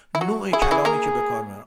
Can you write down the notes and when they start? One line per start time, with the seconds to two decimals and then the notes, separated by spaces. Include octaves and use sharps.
0.15 E4
0.21 F#3 F#4
0.53 E4 G#4
0.62 F#4
0.71 E3 E4
0.85 A#3 A#4